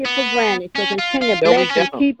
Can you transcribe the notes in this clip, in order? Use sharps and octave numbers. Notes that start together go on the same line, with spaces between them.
B3
C#4
F4
F4
D4
B3
C#4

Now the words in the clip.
it for granted. So continue to No, bless and don't. keep